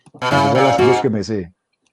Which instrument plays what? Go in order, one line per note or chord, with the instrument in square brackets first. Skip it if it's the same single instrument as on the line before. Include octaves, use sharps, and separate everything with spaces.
[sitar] B2
[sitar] C#3 [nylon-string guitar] E4
[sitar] A#2
[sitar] G#2 [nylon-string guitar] F#4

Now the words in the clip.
Pues esas son las dos que me sé.